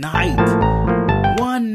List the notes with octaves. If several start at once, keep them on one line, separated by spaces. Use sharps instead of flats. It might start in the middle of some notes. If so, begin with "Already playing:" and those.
A1 A5
A2 F3 A#3 A5
A1 A#5
A2 F3 A#3
G1 A5
G5